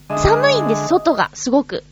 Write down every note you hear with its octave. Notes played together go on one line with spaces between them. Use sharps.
D3 G#3 D#5 E5 D#6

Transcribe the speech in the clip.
寒いんです、外が、すごく。